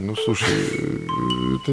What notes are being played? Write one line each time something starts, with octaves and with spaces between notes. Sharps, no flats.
A4
C#7
C6
F#7